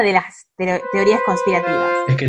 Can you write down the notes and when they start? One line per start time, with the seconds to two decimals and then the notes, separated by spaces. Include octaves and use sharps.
0.80 B4 C5
1.62 F4 C5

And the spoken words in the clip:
de las teo- teorías conspirativas. Es que